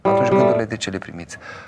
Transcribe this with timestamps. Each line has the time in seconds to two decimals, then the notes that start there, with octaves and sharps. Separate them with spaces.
0.05 A2 G3
0.28 A2 G3
0.40 A3